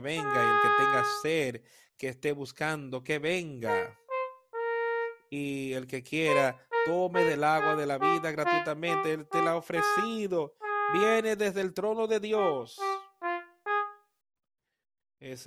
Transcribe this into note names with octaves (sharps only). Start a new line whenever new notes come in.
G#4
A#4
C5
A#4
C5
A#4
A#4
G#4
G4
F4
G4
G4
G#4
G#4
G4
G4
F4
G#4